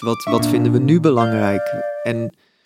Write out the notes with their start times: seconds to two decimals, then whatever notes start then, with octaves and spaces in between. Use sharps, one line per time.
0.02 D6
0.27 D4 E5 C#6
0.39 A#2 D4
1.18 D5 F5 G6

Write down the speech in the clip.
Wat, wat vinden we nu belangrijk? En